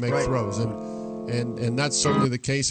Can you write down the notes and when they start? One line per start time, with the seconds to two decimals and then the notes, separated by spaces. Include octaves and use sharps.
0.08 D#3 F3 A3 B4 C5
2.05 B2 D#3 G#3 D5 B5 D#6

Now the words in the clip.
make right. throws, and and and that's certainly the case.